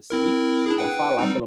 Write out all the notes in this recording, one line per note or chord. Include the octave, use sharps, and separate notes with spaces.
C4 E4 A#4
D4 E4 G#4
B4 F#5 G5
G3 C4 D#4